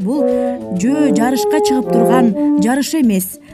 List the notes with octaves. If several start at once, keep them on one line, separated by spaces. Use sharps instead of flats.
B3 C#5
A2
D3 C#4
G#4
F3 G#3 F4 G4
D4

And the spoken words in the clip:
Бул жөө жарышка чыгып турган жарыш эмес.